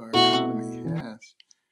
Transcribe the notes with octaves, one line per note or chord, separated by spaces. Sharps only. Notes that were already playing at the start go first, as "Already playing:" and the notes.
B2 A3 E4 F#4
E3